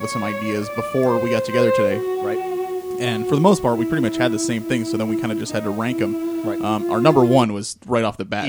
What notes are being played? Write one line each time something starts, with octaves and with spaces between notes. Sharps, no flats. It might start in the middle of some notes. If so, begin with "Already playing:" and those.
Already playing: C#5
D5
C5
C5
F#4
F#4
E4
E4
D#4
E4
F4